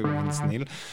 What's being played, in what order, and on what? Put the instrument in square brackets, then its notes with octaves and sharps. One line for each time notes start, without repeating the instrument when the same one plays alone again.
[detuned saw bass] D3